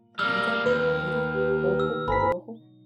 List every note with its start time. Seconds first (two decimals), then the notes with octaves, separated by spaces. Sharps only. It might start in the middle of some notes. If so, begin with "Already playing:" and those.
0.19 G3 A#3 E6 F6
0.66 D#2 B4
1.34 G4
1.80 E6
2.08 G1 A4 C5 G#5 A#5 B5 B6